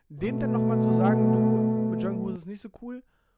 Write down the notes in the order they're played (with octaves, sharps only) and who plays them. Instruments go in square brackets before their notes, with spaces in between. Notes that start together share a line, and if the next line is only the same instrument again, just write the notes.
[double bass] B2 A3